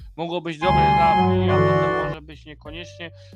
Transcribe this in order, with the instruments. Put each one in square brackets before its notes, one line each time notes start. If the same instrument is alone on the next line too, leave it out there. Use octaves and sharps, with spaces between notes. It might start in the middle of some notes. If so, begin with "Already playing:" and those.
[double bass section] D2 C3 G3 [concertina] G#5 C6
[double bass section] G2 F#3
[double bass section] D3 E3 [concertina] F#4 D5 C6